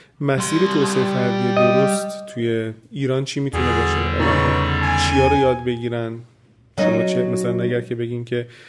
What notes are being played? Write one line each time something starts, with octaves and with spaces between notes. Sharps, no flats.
G3 C6
D#5
E2 D3 G3 F#4 G#4
G#2 C#3 D#4 B4 C#5
G#5
F#3 C#4 D#4